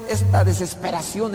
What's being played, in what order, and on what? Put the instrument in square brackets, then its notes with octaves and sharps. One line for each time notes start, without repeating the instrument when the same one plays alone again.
[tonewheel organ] G2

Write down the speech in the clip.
esta desesperación,